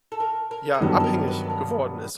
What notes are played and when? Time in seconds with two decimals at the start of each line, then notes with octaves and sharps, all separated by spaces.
0.12 A4
0.20 A#4
0.51 A#4
0.74 G#4
0.81 G2 D#3 F#3 B3 A4
1.00 A4
1.04 A#4
1.28 B4
1.44 A4
1.50 A#4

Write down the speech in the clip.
ja abhängig geworden ist